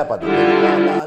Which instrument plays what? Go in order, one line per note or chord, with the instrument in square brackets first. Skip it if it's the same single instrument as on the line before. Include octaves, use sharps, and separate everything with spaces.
[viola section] D3 G3 E4 F4